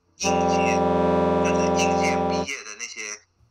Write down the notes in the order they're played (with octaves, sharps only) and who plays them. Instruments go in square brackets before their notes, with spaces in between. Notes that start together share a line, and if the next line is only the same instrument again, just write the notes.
[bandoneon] F2 G3